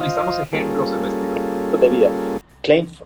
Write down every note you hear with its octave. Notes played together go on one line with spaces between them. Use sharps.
F4 C5 D#5 F5
G3 A#3 C#4 F4 G#4 A4